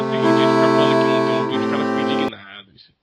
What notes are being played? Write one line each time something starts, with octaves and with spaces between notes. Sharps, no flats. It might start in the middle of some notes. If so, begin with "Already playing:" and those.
Already playing: C3 A3
E4
A2 A3 C4 G4